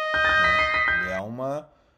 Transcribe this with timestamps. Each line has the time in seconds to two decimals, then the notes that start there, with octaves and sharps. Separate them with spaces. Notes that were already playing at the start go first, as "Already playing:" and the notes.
Already playing: D#5
0.14 G6
0.25 A6
0.29 G6
0.44 B6
0.59 C7
0.74 B6
0.88 G6